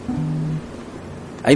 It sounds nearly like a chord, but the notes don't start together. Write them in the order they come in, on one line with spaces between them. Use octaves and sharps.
B3 C#4 D4 D#3